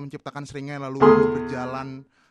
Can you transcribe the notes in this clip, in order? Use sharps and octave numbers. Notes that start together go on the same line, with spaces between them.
E2 A3 G#4 C6